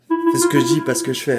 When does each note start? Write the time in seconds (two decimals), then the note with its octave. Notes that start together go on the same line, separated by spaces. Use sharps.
0.10 E4
0.26 E4
0.41 F4
0.56 E4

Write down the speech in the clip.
fais ce que je dis, pas ce que je fais.